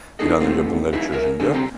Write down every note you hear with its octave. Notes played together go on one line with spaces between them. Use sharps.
D4 D#4 G#4 A4 D#5
A#2 D#3 E3 A3 B3 C4
D#4 E4 F#4 G#4 B4 E5
A#4 C#5 E5
A#2 D3 G#3 D4 A4 G#5
C2 G3 C4 A5 A#5 C6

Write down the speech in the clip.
Bir an önce bunları çözün diyor.